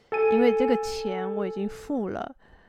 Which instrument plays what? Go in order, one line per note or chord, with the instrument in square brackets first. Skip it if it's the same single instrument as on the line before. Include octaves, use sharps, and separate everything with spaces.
[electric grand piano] A4 G#5 D#7